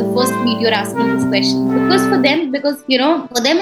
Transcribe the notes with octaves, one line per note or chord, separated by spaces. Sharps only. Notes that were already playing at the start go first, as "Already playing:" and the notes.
Already playing: A2 G3
C5
C3 G3 A#4
A4